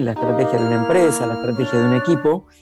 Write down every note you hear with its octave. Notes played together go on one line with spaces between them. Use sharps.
A#3 D#4 G4
E4 F6
D4 C#5